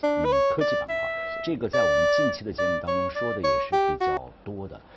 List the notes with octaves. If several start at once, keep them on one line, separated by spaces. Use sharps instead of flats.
D4
B4
C#5
D5
E5
D5
D5
C#5
D5
C#5
G4
F#4